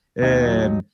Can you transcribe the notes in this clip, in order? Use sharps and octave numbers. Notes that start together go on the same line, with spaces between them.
D#2 D#4 D#5
F#3